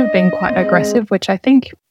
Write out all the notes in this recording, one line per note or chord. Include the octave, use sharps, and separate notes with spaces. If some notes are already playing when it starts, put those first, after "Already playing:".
Already playing: D4 D#5
C4
G#3
G#3